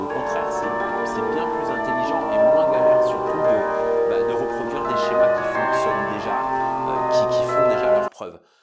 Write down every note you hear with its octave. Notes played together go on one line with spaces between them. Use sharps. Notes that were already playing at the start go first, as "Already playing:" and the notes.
Already playing: D3 G3
A#2 C#5
A3
F#3
A#2 D5
G3
D5
A#2
A2
A2
A3
A3 D5
A3
C#3
D#3
G3
C3
B2
B2
G3
A#2 D#5
A#2
A#2
A#2
A#2
A#2
A#2
A#2
F3
G#3 E5
B2 D#5
D#5
G#3 D5
E3 C#5
C3 C5
C3 C#5
A3 D5
F3
C3
C3
F3
C3
B2 D#5
B2
B2
B2 E5
B2
F5
G#3